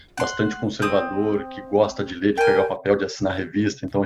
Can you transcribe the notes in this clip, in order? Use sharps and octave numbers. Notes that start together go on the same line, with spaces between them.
F#5 C6
C4 D#6
A#4 G5 G#5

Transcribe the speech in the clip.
bastante conservador, que gosta de ler, de pegar o papel, de assinar revista, então a